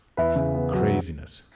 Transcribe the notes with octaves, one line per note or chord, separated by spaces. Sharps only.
E2 B4 E5
C#3
B3
F#3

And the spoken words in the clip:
Craziness.